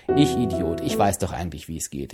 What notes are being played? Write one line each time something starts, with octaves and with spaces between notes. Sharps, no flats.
E2 C3 E3 F#4
E4
A3